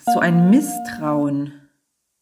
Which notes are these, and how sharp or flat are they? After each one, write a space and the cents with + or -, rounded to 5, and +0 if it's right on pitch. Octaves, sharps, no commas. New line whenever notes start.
A#3 +0 F5 +35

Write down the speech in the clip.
so ein Misstrauen